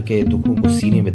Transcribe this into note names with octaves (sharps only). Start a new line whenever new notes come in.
B3
E2 C#3 A#3
B3
A3
F#2 D3 A#3
G#3
F3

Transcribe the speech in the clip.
के दुखों को सीने में